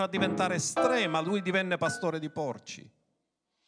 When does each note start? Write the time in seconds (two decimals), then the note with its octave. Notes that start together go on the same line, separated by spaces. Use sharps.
0.17 G#2 C#3 E3
0.76 E4 C5 D5 E5 G5
1.86 F#6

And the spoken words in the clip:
a diventare estrema, lui divenne pastore di porci.